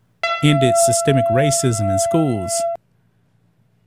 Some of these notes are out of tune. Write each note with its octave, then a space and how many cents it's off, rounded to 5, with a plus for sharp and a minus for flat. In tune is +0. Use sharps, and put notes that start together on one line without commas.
E5 +40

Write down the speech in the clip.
ended systemic racism in schools,